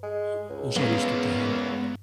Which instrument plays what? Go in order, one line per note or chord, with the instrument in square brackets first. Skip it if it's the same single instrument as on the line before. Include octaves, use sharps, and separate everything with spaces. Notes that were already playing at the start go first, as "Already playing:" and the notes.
[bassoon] G#3
C#2
[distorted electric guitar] E2 [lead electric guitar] G#3 C#4 [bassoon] A#3 [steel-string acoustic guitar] B3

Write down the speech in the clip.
osallistui tähän